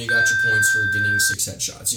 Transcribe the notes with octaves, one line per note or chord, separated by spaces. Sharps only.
G6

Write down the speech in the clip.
You got your points for getting six headshots.